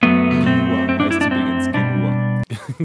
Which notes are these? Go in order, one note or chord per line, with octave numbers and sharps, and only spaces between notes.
F#2 F#3 A3 B3
C4
C4
D4
E4
D4
C4
B2 G3 D4